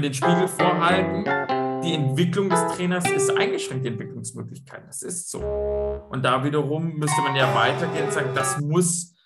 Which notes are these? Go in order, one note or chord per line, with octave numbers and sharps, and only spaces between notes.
E4 F4 G4 G#4 C5
D#3 F#3 A4 D5 D#5
F#2 E3
C#3 F#4 F5 A5
C3 C4
E4 G#4 A4 B4
G4
C#2 G#3
F#4 A#5 C6
G#2 D4 G4 D5
G#3 B3 B4
F#3 G4 E6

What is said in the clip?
den Spiegel vorhalten, die Entwicklung des Trainers ist eingeschränkte Entwicklungsmöglichkeiten. Das ist so. Und da wiederum müsste man ja weitergehen und sagen, das muss